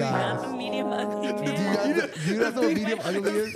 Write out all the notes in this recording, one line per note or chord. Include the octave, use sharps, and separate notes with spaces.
B1 G#2 F#3
G#3
F2